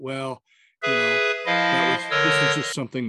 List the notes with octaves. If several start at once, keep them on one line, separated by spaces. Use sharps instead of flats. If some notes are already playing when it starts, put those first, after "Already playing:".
G#4 B4 E5
F3 E4 D#5 F5
D3 A#4 C#5 D#5 D#6 E6